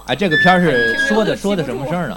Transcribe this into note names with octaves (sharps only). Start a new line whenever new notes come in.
A6
G#6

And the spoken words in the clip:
哎，这个片儿是说的说的什么事儿呢？